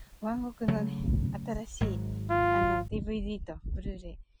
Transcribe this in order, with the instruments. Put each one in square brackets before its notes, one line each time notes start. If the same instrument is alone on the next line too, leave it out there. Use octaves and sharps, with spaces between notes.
[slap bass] C#3 F#3 A3
G#1 G#2 F#3
[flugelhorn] F4